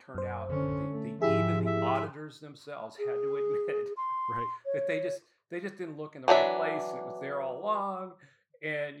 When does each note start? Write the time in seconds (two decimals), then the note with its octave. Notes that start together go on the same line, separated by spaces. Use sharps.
0.15 F#2 C5
0.49 D3 C#4
0.90 A3
1.22 G#2 F3 E4 G4 G#4 E5
1.66 E5
2.99 G#4
3.97 C6
4.66 C#5
6.28 E3 F#3 D4 E5